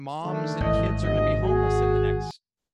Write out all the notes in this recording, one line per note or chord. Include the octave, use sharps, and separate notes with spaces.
D#3 A3 D4
G#1 E3 A3 D#5
G1 D2 D#5
F#4 G#4